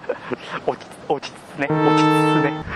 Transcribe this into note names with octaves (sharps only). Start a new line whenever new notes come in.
D#3 A4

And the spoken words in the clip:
落ち、落ちつつね、落ちつつね、